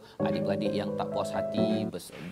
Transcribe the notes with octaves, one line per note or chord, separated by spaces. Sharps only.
G#2 D#3 G3 C#5
D5
C5
B4
E5
E5
A2 F#3 E5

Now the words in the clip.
adik-beradik yang tak puas hati bers-